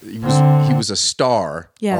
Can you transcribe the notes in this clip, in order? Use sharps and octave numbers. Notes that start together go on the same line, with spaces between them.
D3 C4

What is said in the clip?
He was he was a star Yeah.